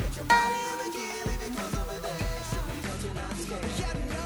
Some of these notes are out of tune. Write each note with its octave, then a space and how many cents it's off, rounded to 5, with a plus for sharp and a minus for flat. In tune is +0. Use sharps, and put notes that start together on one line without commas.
A#4 +20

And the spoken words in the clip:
Get your body